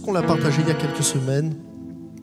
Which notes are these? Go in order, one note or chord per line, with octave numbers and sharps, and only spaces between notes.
C#3 E3 A#3 A#4 F#6